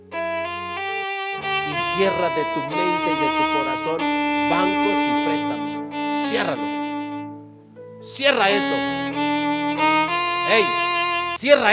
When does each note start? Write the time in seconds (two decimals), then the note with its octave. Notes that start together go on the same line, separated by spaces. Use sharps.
0.13 E4
0.45 F4
0.77 G4
1.42 G4
1.74 F4
2.05 E4
2.71 D#4
3.99 D4
5.92 D4
6.24 C#4
6.56 D4
8.49 C#4
9.14 D4
9.78 D#4
10.10 F4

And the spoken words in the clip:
Y cierra de tu mente y de tu corazón bancos y préstamos. Ciérralo. Cierra eso. Hey, cierra